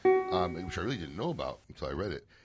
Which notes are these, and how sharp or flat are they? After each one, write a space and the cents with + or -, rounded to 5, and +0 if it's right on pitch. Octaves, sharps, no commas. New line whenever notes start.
F#4 +25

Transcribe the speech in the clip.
um, which I really didn't know about until I read it,